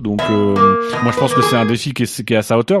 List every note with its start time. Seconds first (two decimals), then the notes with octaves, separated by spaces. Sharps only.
0.19 B2 E5
0.56 A#3
0.93 B2 D#5
1.17 B4
1.30 A#3
1.42 G#4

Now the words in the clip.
Donc moi je pense que c'est un défi qui est, qui est à sa hauteur,